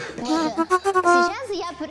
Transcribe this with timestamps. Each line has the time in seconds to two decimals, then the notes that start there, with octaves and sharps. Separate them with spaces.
0.28 D#4
0.36 E4
0.42 D#4
0.56 E4
0.70 F#4
0.84 G4
0.94 F#4
1.04 F4